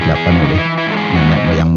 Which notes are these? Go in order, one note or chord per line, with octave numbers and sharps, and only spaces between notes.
E3 G#4
G#4
E3 F#4
D#4
E3 E4
E4
G#2
A4
G#4
G#2 F#4
D#4
E3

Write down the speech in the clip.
dilakukan oleh nenek moyang